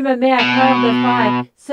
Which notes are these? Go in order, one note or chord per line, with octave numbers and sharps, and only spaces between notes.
B2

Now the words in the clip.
me met à cœur de faire. Ce